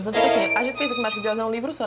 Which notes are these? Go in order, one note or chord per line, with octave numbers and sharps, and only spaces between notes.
E4 A4 A#4 C#5 D#5 F5
D7
D#6